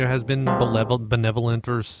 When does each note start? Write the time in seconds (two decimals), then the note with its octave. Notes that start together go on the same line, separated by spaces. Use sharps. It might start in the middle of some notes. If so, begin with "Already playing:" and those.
Already playing: C2
0.46 C#2 C3 F3 G3
0.59 G#3
0.72 A#3